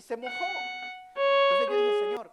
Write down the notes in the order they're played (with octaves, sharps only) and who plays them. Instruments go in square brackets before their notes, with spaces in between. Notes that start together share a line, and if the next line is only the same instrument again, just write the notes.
[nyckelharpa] F#5
C#5
G#4